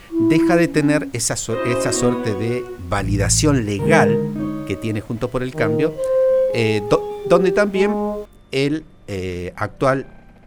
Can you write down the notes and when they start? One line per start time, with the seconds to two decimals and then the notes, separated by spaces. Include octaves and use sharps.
0.11 E4
0.66 C#4
1.49 C#4 E4 F#4 C5 D#5
1.92 B3 C#5
2.32 F#4
2.97 A1
3.79 D3 D#3 G#3 A#4
4.36 D#4 C#5
5.54 D#3
5.97 C5
6.49 G#4
7.23 G4
7.75 G#3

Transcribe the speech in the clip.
deja de tener esa, esa suerte de validación legal que tiene Junto por el Cambio, eh, donde también el eh, actual